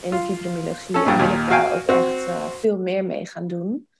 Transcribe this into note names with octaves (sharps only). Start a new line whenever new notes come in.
F4
C#4 A4
A#1 G2 A#2
D#2 A#2 D#3
F#4 F5 G5 G#5
C4 F#4